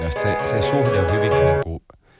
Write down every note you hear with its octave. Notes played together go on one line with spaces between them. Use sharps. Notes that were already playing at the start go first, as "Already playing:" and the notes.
Already playing: B3
G#3
C#3
C#3 B3
E3
G#3
C#3